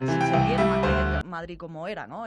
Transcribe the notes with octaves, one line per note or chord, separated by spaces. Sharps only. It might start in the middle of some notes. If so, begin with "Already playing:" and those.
Already playing: C3
E3
G5
C2
G3 E5
D2 C5